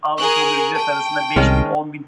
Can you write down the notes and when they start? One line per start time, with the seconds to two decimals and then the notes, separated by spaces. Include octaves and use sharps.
0.18 G#4 A#4 C#6 F#6
0.75 G5 A5
1.36 C2 D#3 G#3 C#4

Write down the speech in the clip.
almış olduğu ücret arasında 5000-10.000